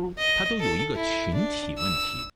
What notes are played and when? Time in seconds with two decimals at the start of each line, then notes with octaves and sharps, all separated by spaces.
0.18 D#5
0.60 A4
0.94 E4
1.33 D4
1.78 E6